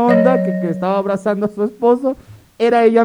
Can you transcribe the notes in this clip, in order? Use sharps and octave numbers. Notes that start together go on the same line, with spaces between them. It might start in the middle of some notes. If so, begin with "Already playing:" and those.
F#3 C#5 D#5 A#6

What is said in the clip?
onda que, que estaba abrazando a su esposo, era ella